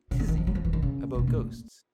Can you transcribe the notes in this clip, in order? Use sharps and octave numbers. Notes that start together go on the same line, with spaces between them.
C#3
D3
D#3
F3
F#3
F3
E3
D#3
C#3
A#2
B2
A#2
A2